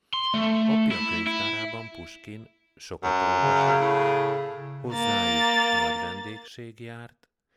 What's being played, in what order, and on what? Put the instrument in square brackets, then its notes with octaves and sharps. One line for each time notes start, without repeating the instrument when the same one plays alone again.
[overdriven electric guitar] C6
A3
E4
E4
[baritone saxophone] F#2
[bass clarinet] C#3
[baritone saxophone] A2
[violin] A#3 A6